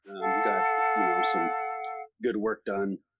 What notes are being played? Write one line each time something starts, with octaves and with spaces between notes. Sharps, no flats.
A4 F5 F#5